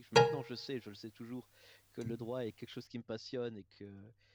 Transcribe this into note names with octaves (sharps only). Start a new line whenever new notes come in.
A#4 G#5 A#5